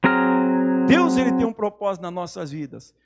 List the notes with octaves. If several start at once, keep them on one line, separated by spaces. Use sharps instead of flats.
F#3 C4 G#4 A#5 F6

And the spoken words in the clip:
Deus ele tem um propósito nas nossas vidas.